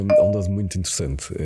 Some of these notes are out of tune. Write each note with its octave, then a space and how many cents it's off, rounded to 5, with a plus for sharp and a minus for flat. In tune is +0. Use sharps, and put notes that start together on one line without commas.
D#5 -45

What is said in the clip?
há um dado muito interessante